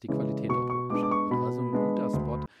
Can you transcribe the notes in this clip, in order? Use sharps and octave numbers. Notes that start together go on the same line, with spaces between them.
C#3 E3 G#3
B2 C#6
C#6
G#3 B3 D4 D6
D6
C#6
B2 B5
G#3 B3 D4
D2